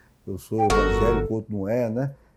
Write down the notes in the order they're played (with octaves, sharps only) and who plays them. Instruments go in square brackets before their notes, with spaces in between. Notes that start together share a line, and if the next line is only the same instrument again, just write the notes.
[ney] G5
[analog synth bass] G1 [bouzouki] F#4 A#4 [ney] A4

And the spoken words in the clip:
Eu sou evangélico, o outro não é, né?